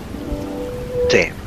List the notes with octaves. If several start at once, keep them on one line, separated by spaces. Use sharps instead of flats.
E2 C3 G3 B3 D4
B4
B4